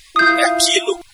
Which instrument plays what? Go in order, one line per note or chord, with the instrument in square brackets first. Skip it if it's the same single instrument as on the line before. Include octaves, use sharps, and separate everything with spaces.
[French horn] E4 [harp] F4 C7 D#7 [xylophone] D#6 G6